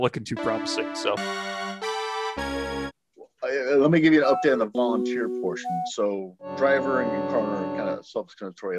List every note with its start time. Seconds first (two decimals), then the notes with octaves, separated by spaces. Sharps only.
0.37 D4 E4
1.17 G3 F5 C#6 F#6 A#6
1.82 A4 G5 B5 D6
2.37 C#2 C#4 A#4 G#6
4.24 F#5 E6
4.46 A4
4.75 B3 F#4
5.64 F#5
6.42 G2 C#3 F#3 D4 C#5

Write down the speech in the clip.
looking too promising. So let me give you an update on the volunteer portion. So driver and coroner are kind of self-explanatory